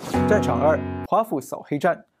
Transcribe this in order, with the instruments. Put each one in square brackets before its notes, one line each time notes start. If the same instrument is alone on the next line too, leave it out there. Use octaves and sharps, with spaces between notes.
[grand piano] F#2 C#3 F#3 B3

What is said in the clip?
战场二，华府扫黑战，